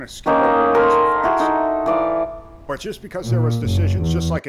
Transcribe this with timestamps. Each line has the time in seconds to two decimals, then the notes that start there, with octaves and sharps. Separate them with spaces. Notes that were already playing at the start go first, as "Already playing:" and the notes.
0.26 D#3 A#3 C#4 D#4
0.44 D#5
0.74 A4 A#4 C5 G#5
1.23 E4 F#4 G#4
1.40 D#4 A4
1.86 E3 D5 F5
3.25 A#2
3.66 F#1
4.01 E2